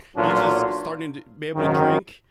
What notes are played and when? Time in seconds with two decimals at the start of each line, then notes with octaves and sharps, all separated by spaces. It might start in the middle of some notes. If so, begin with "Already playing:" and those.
0.17 B1 A#2 F#3 D4 F4
1.56 G#1 F#2 D#3